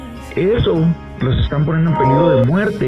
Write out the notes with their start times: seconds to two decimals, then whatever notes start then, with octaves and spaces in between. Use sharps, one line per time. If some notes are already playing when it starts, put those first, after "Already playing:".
1.87 D#4
1.95 B2
2.03 C3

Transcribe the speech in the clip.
eso los están poniendo en peligro de muerte.